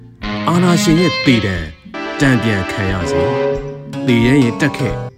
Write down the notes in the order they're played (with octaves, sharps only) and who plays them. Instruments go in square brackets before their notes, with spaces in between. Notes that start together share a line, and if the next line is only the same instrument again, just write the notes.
[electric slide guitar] G#2
C3
G#3
C5
F#3
[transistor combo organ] D4 E4 G4
[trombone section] C#3 [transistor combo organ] B3 C4 G4
[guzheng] C#3
A#3
A3
G3
B2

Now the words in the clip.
အာနာရှင်ရဲ့တေတံတံပြန်ခံရစီတေရဲရင်တက်ခဲ့